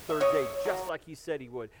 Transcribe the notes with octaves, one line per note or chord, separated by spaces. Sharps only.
E5
C#3 C#5 D#5
F#3 A#3